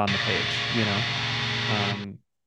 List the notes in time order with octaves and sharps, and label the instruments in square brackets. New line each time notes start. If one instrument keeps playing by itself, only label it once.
[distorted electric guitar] A#2 C#3